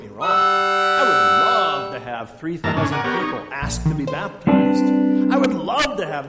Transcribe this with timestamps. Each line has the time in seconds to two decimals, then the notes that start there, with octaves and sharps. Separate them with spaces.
0.22 G3 F#5 E6
2.64 G2 E3 A#3 A5 A#5
2.77 G#2 C#3 C#4 D4
2.92 A#4 D5 F#5 G#5
3.04 B3 G4 A#4 C#5
3.19 D#4 C#5
3.62 A#1
3.86 D#3
4.07 C5
4.47 G3 C4 D4 B4 D5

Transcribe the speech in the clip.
me wrong. I would love to have 3,000 people asked to be baptized. I would love to have